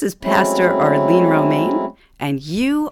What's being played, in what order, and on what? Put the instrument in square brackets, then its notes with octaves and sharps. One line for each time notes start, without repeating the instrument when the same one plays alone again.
[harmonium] F#3 G#3 A3 C4 C#4 E4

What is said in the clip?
is Pastor Arlene Romaine, and you